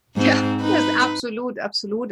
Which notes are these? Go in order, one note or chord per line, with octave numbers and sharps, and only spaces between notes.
G#2 C4
D#4 B4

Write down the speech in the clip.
Ja, das ist absolut, absolut.